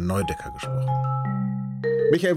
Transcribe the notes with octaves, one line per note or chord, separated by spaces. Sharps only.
G#5
C3
G#5
E6
G3
A#4
A4